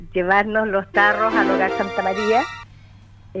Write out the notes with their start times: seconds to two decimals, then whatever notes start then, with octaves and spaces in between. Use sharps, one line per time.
0.94 F4 C5
1.28 C4 E4 G4 A4 B4
1.67 A#4 F5 D6
2.15 A#5 D6 E6 F6 A#6 B6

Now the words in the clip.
llevarnos los tarros al Hogar Santa María.